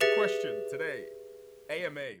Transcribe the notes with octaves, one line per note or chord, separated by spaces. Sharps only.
G4 G#4 B4 E5 A6 C#7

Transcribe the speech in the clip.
The question today. AMA.